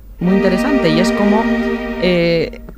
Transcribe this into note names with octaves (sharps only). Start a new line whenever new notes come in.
A#3 B3 G4 A#4 D#5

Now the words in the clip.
muy interesante y es como eh,